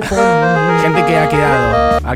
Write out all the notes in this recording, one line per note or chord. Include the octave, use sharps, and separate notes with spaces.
A#3 A#4
C5
G#4
A#4
A#3 G#4
G#4
G#4 A#4
C5
A#3 D#5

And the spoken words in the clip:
por mí. Gente que ha quedado, ha